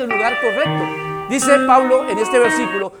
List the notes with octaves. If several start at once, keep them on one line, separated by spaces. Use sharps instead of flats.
G4
D5
D#3
G4
C4
D#4
F#4
D#4
C#5